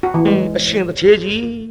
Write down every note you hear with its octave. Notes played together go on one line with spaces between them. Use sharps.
F#4
E3
G#3